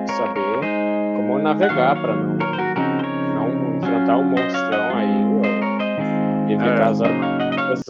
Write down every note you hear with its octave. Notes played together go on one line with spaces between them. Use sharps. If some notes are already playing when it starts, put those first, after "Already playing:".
Already playing: G#3 C4 F4
A#4 C#5
A#4 C#5
G#3 D#4 C5 D#5
F#5
D#3 F#3 A#3 F4 C#5 F5
C#5 F5
A#4 C#5
C5
F#4 A#4
C#3 F3 C4 D#4 F#4 A#4
C5
A#4 C#5
F#3 C#4 F4
C5 D#5
C#5 F5
D#5 F#5
G#3 C4 F4
C5 D#5
A#4 C#5
C5 D#5
D#3 G#3 C4 F4
C#3 F#3 A#3 D#4 C5 D#5
C#5 F5
D#5 F#5
D#5
C#5 F5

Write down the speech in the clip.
que saber como navegar para não, não enfrentar o monstrão aí ou, e evitar é. as armadilhas